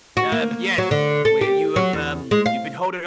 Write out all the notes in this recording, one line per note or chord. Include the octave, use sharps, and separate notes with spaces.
F#4
A#3
F#3
D3
A4
G4
F#3
E2
G#3
F5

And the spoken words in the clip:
Um, yes, we you have um, you've been holding